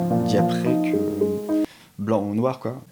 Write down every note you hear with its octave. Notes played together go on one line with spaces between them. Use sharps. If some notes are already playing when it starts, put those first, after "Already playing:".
Already playing: F3
A#2
F3
D#4
G#3
G#3
D#4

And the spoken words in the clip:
diaprées que blanc ou noir, quoi.